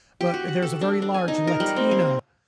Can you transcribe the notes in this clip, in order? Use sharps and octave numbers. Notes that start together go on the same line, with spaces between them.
G4
F#4
F#5
A4
D4
D4
G#5
D#4
A#4
G3
C4
A#3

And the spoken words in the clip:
but there's a very large Latina